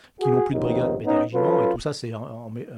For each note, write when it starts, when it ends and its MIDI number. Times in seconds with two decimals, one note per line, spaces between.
0.20 0.46 66
0.20 0.46 68
0.53 0.97 34
0.53 0.97 39
0.53 0.97 48
0.53 0.97 59
0.53 0.97 63
1.05 1.22 59
1.05 1.22 61
1.05 1.22 63
1.33 1.72 54
1.33 1.72 61
1.33 1.72 65
1.33 1.72 69
1.33 1.72 71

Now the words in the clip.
qui n'ont plus de brigades, mais des régiments, et tout ça, c'est